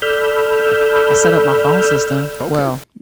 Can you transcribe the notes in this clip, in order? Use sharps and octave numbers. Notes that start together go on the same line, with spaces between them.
A4 D5 B5 E6 F6 G6